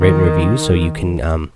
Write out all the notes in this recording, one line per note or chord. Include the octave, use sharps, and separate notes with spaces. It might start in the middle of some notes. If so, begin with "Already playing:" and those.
Already playing: D#3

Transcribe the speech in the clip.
written reviews so you can um,